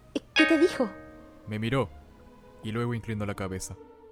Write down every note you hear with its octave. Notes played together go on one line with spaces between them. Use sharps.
D#4 C#5 G#5